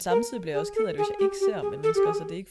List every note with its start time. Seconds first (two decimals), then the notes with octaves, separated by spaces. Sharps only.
0.10 A#4
0.54 G#4
0.76 A4
0.98 G#4
1.19 G4
1.41 G4
1.62 G#4
1.83 A4
1.95 G4
2.05 G#4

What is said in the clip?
samtidig bliver jeg også ked af det, hvis jeg ikke ser mennesker, så det er ikke